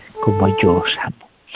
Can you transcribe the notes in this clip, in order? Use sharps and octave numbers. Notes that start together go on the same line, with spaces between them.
A4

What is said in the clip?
como yo os amo.